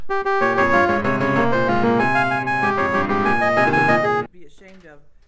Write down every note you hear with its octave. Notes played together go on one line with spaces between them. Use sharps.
G4
G4
A#2 C#5
F2 C#5
G2 F4
G#2 C#5
C3 C#5
C#3 C#5
C3 A#3
A#2 C5
G#2 F4
A#2 A#3
C3 G#5
F5
G#5
G#5
G#2 G4
F2 C#5
G2 G4
G#2 G4
A#2 G#5
D#5
C3 G#5
D#3
C3 G#5
A#2 D#5
G#4